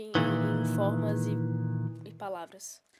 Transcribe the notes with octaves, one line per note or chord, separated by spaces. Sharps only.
A#2 D#3 E3